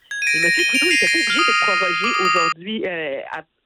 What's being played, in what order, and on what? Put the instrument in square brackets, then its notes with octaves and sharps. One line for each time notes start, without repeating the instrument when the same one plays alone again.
[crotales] G#6
D#7
A#6 D7
A#6 D7
D#7 G7
D7 F7
C7 D#7
A#6 D7
F6
D#6
D6
D#6
D#6
D6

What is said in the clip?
Et M. Trudeau n'était pas obligé de proroger aujourd'hui, euh, à